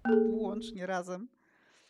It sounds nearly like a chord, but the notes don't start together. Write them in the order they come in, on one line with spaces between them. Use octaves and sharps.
A#3 A4 G#4